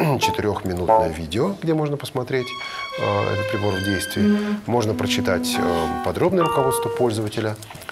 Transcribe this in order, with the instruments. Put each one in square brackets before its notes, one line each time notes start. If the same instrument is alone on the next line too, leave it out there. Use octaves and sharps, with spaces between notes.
[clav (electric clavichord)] A4
A2
[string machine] C#6
C5
G6
G#3
[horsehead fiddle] B3
[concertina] F#4 G5
[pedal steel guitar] A#4 A#5 D6